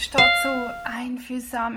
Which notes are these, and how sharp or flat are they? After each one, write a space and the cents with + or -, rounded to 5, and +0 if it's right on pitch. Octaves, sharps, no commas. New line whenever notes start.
F5 -5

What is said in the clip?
steht so einfühlsam,